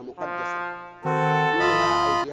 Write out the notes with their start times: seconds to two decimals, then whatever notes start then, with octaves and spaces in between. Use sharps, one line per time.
0.18 F3
1.05 D#3 C4 F#4 A4
1.60 D1 F4 D#5 B5